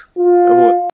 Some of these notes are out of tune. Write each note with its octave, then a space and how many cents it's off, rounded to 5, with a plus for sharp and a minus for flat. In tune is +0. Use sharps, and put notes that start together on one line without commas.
F4 +15